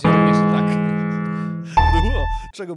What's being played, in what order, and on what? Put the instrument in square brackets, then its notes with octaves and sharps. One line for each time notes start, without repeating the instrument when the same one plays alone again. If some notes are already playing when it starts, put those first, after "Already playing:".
[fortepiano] G#2 [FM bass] E3
[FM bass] D#1 [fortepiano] A5